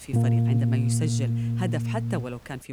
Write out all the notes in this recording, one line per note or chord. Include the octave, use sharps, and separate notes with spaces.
A#2 A#3